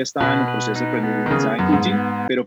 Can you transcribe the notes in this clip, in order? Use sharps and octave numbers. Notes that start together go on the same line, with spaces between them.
B2 B4
B4
D#4
B3
D#3
C#3 G#4
F#2 B3
G#2
B3